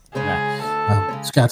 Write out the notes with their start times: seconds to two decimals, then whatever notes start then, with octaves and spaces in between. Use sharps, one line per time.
0.15 C#3 G#3 C#4 G#4
0.62 D2 A4
1.08 C#3 G#3 C#4